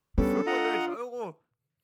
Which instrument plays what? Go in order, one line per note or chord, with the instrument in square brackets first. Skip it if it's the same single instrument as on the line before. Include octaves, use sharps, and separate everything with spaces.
[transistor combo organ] G3 B3 C#4 [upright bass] D4 [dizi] A4
[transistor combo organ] F4 [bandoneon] D#5 F#5 A#5